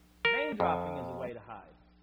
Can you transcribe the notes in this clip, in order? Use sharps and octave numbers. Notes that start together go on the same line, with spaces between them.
A#4
F2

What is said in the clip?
Name dropping is a way to hide.